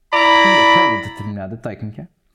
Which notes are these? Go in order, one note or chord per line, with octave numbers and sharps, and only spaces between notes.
E4 D5 A#5 B5